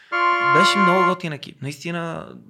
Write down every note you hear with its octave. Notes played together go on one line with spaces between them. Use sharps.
F4 D5 C6 C#6 F6